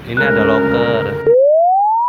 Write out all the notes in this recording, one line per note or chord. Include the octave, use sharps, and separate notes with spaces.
D2 C#3 G#3 A#4 F#6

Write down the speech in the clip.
ini ada locker.